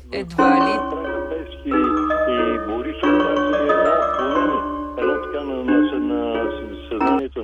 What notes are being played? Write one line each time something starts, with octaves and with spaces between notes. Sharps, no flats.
C#4 E4 G#4 C5 C#5 C6
C#5 C#6
F4 G#4 C#5
D#4 G#4 B4 E6
D#6
D6
D#5 D#6
E4 A4 C#5
D4 F4 G#4 B4 C#5 C#6
C#5 C#6
C#5 C#6
D5 D6
F4 A#4 C#5 D#5 D#6
E5 E6
D5 D6
D6
C#5 C#6
C#6
D4 G4 C5 C6
F#4 A4 C5
D4 G4 C5
F4 G#4 C#5
C#4 E4 G#4 A#4 A#5